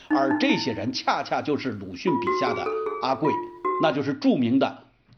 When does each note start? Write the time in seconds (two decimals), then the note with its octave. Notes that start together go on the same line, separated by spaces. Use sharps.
0.11 D#4
0.31 D#4
0.49 E4
2.07 F4
2.27 F#4
2.47 G#4
2.66 A4
2.86 G#4
3.25 F4
3.65 F#4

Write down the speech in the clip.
而这些人恰恰就是鲁迅笔下的阿贵，那就是著名的